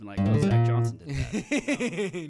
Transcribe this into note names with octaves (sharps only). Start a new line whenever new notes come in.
G2
A2
D3
G3
A#2